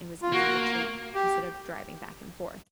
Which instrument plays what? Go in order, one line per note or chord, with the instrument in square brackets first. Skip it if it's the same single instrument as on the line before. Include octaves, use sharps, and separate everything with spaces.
[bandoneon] F4
[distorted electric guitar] A#3 [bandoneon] F#4
[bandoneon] G4